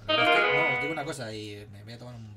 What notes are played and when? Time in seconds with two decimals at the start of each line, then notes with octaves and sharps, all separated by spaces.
0.09 D#4
0.17 A#3
0.26 F4
0.35 G#3
0.43 B3